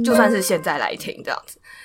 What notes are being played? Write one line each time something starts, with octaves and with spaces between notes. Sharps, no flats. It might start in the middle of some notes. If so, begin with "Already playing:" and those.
Already playing: A#3
D#5
C5